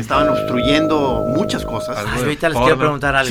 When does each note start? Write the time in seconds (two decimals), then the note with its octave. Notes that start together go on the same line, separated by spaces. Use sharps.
0.12 G#1 D#5 E6